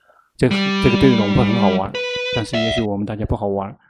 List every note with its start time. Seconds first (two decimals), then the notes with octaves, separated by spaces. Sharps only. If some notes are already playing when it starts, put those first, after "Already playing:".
0.51 G3
1.95 B4
2.53 D5 E5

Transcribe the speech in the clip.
这个这个对于龙婆很好玩，但是也许我们大家不好玩。